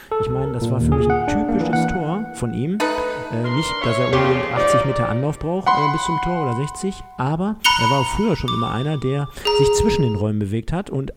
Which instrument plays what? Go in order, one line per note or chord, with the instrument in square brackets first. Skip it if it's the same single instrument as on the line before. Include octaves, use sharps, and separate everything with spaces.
[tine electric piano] A4
C2
A#4
A#2
D#2
G#4
F#5
D4
A#3
E3
F#5
[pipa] A3 D#4 B4
[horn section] D4 A#4 C6
[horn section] C#5 [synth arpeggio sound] E5
[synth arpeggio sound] E2 G4 C6 [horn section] A#2 C#3 F3
[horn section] G#2 F3 D#4 [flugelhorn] D5
[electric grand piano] F#5 B5 C6
[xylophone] A#5 B5 F#6 C#7 F7 G7
D6
G#4 A#5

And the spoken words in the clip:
Ich meine, das war für mich ein typisches Tor von ihm. Äh, nicht, dass er unbedingt 80 Meter Anlauf braucht äh, bis zum Tor oder 60, aber er war früher schon immer einer, der sich zwischen den Räumen bewegt hat und